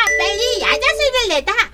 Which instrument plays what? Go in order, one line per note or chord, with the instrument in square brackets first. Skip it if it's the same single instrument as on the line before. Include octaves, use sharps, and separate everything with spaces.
[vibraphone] A4 D5 [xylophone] B6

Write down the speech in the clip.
빨리 야자수를 내다